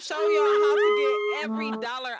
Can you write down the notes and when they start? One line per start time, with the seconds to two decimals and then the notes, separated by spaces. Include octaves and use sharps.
0.17 G#4
1.42 A3